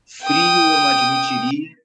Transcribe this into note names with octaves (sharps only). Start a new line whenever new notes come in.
G5 D#6